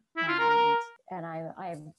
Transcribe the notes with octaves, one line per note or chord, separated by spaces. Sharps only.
E4
F4
A#4
A#4